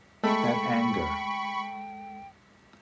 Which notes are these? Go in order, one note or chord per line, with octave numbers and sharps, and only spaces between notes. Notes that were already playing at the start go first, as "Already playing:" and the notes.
G#3 A3 G5 B5 C#6